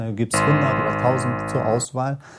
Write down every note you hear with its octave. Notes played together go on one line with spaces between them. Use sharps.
G#1 C6